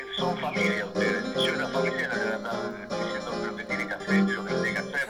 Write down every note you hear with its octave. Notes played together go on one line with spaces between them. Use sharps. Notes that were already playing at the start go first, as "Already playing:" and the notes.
Already playing: G4
C3 F3 G#3
G2 F3 G#3 D#4
G2 F3 G#3 D#4
C4
A#3
C4
C3 F3 G#3
D4
C4
A#3
C3 F3 G#3 C4
A#2 G#3 D4
A#2 G#3
A#2 F3 G#3 D4
A#3
C4
D4
A#2 F3 G#3
G2 D#3 G3
G4
G2 D#3 G3 F4
G4
F2 C3 F3 G#3
A#4
C5
D5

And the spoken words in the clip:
son familia ustedes, y yo en la familia no le voy a andar diciendo lo que tiene que hacer y lo que no tiene que hacer.